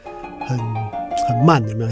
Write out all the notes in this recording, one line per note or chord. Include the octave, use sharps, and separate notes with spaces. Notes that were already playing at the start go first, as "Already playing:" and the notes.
G#4 G#5
D4 G#5
D4 G#5
G#4 A#5
G#4 G5
D4 F5
D4 F5
G#4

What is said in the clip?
很。很慢，有没有？